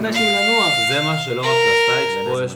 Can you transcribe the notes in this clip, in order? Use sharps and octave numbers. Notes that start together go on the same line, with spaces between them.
F5
A#4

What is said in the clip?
מתישהו לנוח. זה מה שלא רק רסטייץ', בעיניי פה יש.